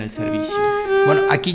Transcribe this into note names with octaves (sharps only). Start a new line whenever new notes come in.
D#4
G#4
G4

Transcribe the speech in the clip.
el servicio? Bueno, aquí